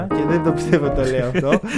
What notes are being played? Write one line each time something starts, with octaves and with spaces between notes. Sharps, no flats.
D#2 D#4 G#4
D#2 D#4
D#3 F4
D#3
A#1 C#5 F5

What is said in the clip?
ναι. Και δεν το πιστεύω το λέω αυτό.